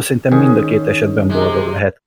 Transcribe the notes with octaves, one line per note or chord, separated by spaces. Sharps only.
G#2 D#3 C#4 G#4
C3 G#3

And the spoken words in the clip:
szerintem mind a két esetben boldog lehet.